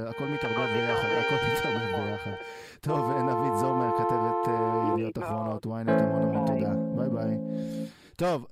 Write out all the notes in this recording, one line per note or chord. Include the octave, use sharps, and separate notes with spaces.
A#4 G5
F4 A4
E3 A3 C#4 C5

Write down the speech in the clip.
הכל מתערבב הכל ביחד, מתערבב. הכל מתערבב נכון. ביחד. טוב, אה, נבית זומר, כתבת אה, ידיעות. אחרונות, ynet, המון המון ביי. תודה. ביי ביי. טוב,